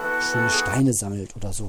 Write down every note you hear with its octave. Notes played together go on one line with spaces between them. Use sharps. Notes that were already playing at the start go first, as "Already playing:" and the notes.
Already playing: E3 B3 F#4 A4
A4
G#4